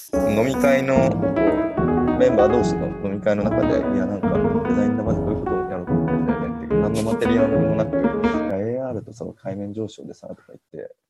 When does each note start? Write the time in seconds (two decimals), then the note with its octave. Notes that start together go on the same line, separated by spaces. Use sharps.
0.13 B1 B2 C#4
0.54 B3
0.95 A#1 G#2 E3 A#3
1.22 C#4
1.36 E4
1.47 D#4
1.57 E4
1.77 E1 E2 B2 F#4
1.88 G#4
1.97 F#4
2.08 D#4
2.19 C#4
2.29 E4
2.39 F#4
2.50 G#4
2.60 F#1 F#2 E3
3.41 B1 A#2
3.51 E4
3.63 D#4
3.72 C#4
3.83 B3
4.23 G#1 F#2 D#3 A#3
4.35 G#3
4.44 A#3
4.55 A#3
4.65 B3
5.06 F#1 E2 C#3
5.46 F#4
5.87 D#2 C#3 E3 B3
6.08 B3
6.28 A#3
6.70 C#2 C#3 E3 G#3
7.11 A#3
7.25 B3
7.38 C#4
7.52 D#2 C#3 E3 C#4
7.93 C#4
8.04 A#3
8.13 G#3
8.24 A#3
8.34 D#4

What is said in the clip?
飲み会の、こう、メンバー同士の飲み会の中で、いや、なんか、デザインの場でこういうことをやろうと思ってんだよねっていう、何のマテリアルもなく、いや、AR とその海面上昇でさ、とか言って、